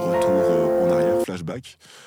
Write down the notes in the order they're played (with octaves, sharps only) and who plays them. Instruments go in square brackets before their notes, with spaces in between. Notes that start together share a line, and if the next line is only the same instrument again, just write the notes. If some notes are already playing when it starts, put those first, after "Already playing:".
Already playing: [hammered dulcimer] F3
A3 A#5
A3
C4
A#2